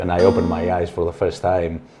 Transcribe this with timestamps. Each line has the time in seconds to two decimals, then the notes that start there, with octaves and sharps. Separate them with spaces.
0.19 A#3 C#4